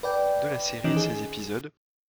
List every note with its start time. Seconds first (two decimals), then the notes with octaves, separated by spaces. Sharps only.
0.03 B4 D5 G5
0.84 D#3 E3 C#4 D#4
0.97 G#4